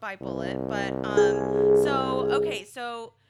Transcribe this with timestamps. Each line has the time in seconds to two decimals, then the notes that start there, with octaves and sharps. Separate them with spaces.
0.22 C2
1.17 G#4